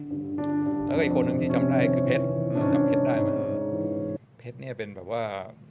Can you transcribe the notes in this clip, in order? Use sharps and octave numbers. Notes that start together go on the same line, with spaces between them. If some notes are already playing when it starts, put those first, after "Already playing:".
Already playing: D3
G2
D3 D4
G2
F2
C3
C3 C#4
D#3
E3
E3
D4
G#2 C#4
G#2
G#2
G#2
E3
E3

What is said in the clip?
แล้วก็อีกคนหนึ่งที่จำได้คือเพชรอืมจำเพชรได้ไหมอืมเพชรเนี่ยเป็นแบบว่า